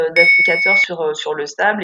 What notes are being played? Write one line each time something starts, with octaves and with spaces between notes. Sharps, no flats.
C#7